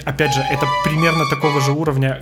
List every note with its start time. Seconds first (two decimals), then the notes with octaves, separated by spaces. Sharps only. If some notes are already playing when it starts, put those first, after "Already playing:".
0.23 G5 G#5
0.55 D5 B5
0.97 C#6 D6
1.41 G#4 D5 B5 C#6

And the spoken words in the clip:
Опять же, это примерно такого же уровня.